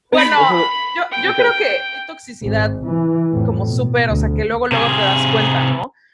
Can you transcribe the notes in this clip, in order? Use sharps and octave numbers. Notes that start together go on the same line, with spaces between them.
B5
G5
G#1
E3
F2 A2
B2
D2
C3 G#4